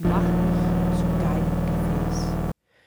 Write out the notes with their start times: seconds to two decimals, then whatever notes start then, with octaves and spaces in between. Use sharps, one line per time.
0.05 D#1 C2 F3